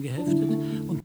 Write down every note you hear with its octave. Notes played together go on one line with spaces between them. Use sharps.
D4
D3 E4
A3
A3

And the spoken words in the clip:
geheftet und